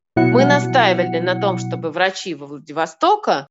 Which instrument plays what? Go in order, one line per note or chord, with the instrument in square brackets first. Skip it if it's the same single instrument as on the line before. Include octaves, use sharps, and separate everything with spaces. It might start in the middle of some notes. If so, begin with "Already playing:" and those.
[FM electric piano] B2 F#3 E4 F#5 C#7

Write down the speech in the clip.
Мы mm-hmm. настаивали на том, чтобы врачи во Владивостока